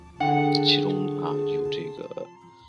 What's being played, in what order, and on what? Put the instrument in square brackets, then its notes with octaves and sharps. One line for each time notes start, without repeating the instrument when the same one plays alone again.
[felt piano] D3 [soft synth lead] G#4 [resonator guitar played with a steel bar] F#5 [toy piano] G5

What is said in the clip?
其中啊有这个。